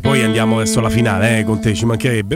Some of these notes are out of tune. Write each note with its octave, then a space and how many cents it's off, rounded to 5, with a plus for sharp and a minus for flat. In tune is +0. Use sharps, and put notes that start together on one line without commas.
A3 +5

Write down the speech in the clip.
poi andiamo verso la finale, eh, con te ci mancherebbe,